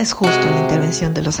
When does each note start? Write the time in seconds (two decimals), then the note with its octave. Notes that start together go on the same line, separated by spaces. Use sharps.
0.24 C3 G#3 F#4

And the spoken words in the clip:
es justo la intervención de los